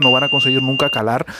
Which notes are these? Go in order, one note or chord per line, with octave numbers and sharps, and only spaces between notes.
F7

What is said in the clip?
no van a conseguir nunca calar